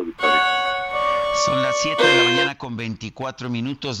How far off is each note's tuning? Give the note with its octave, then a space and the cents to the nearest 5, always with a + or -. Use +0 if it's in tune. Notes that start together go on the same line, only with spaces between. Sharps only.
C#5 +0 F#5 -10
D5 +0 C#6 +0
F4 +0 C5 +0